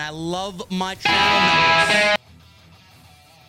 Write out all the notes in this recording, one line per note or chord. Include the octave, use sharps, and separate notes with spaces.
E4 G#4
G#3